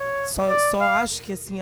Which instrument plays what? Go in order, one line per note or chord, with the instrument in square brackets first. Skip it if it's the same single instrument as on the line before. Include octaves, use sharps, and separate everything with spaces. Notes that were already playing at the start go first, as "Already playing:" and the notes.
Already playing: [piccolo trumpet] C#5
D5
F5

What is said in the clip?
só, só acho que, assim,